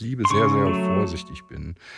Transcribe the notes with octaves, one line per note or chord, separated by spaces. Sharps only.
C6
C#3 C#6
F#3 A3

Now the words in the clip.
Liebe sehr, sehr vorsichtig bin.